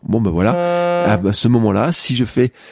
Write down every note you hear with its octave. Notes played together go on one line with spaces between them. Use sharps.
F3